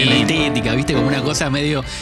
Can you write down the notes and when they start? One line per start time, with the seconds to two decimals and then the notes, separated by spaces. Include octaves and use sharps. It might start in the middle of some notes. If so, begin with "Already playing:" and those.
0.07 D3 A3 D4 F5
0.22 D#5
0.36 D3 A3 D4
0.65 D3 A3 D4
0.93 D3 A3 D4 C5
1.22 A#2